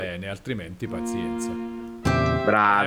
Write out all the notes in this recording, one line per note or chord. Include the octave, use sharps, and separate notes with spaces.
A#3 F4
E2 A#2 C#3 C4 G4 E5